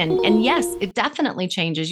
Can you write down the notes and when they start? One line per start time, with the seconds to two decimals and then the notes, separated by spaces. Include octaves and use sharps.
0.10 F#4
0.19 A#4
0.27 F4